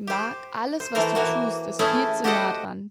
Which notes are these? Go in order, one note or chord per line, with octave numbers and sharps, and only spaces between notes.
G4 C5
C5
E3 A3 A#4 C5
E3 A#3 F#4
A3 C#4 E4 G#4
F#4 G4 A4 C5 D#5 F#5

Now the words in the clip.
mag. Alles, was du tust, ist viel zu nah dran,